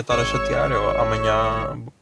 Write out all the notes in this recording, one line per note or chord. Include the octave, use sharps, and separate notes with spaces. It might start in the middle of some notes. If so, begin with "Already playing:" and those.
G#1 C#5 C#6 E6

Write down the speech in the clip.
estar a chatear. Eu, amanhã